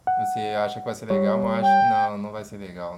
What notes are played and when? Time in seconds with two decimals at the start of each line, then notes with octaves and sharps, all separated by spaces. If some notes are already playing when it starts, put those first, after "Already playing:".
0.07 F#5
1.10 G3 C#5
1.62 G5